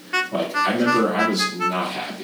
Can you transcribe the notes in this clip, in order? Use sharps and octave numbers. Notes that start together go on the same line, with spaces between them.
F#4
D4
D4
E4
G#4
A4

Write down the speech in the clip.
Like, I remember I was not happy.